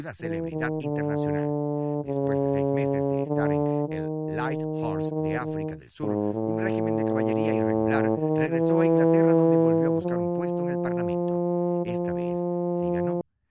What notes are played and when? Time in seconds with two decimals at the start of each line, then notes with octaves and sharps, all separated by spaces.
0.21 E3
0.52 D#3
0.82 D3
2.05 C#3
3.27 D3
3.88 D#3
5.11 D#3
5.41 D#3
6.03 G#2
6.34 A2
8.17 D#3
8.48 E3
10.02 F3
11.86 F3